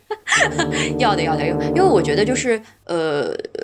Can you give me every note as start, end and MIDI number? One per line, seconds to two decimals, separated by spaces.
0.36 2.40 39
0.36 2.40 50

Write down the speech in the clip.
要的要的，因因为我觉得就是呃，